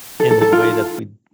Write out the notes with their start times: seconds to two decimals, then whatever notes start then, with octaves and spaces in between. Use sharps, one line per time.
0.20 A4
0.31 A4
0.42 A4
0.52 F4